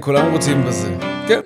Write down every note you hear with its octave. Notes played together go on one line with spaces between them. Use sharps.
F#2 F3 A#3 C#4 G#4
C3
G3 D4